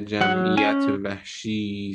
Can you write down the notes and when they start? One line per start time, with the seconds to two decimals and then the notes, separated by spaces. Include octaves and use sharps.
0.21 F#3 F#5
0.57 C#4 G#5